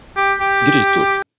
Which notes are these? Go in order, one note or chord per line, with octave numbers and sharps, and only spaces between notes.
G4
G4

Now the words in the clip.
Grytor.